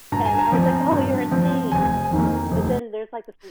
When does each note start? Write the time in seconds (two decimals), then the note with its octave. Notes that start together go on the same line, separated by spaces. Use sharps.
0.12 G2 A#5
0.25 G#5
0.39 A#5
0.52 F3 C4
0.91 G2
1.31 F3 C4
1.72 F1 G#5
2.11 F2 D#3 A#3
2.51 F1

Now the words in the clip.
and armies like oh you're in pain, but then there's like this